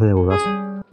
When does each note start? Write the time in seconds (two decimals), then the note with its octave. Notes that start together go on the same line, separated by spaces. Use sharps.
0.17 C#4
0.31 G#4
0.45 G3